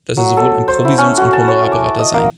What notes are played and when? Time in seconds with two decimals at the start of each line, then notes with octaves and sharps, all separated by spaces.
0.17 F#3
0.37 A4
0.68 C5
0.85 E4
0.98 C#4
1.18 F#4
1.33 A5
1.48 C#5
1.72 D6
1.99 D#5
2.14 A#3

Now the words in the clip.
dass er sowohl ein Provisions- und Honorarberater sein